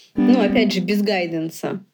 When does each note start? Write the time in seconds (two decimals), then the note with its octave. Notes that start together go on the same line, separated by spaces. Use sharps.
0.17 G3 B3 D4
0.50 C4
0.57 B3